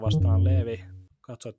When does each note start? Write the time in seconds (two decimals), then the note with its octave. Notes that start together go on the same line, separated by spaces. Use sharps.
0.06 G#2
0.13 D#3
0.20 F#2